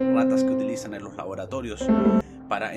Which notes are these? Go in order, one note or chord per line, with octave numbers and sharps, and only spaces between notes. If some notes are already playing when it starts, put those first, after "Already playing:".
Already playing: C4
C4
A3
G3
A3